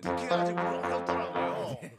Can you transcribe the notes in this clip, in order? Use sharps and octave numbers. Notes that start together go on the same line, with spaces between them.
F2
F3
F2
F2
F2
F2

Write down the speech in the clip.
부캐가 아직 우리는 어렵더라고요.